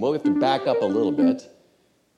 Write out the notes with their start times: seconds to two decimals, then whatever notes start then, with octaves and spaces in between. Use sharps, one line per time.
0.25 D4
0.35 D4
0.45 F4
0.57 G4
0.65 C5
0.73 A#4
0.81 C5
0.90 D4
1.18 D4
1.22 C4